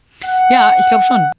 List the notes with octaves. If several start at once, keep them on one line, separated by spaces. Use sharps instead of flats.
F#5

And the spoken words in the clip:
Ja, ich glaube schon.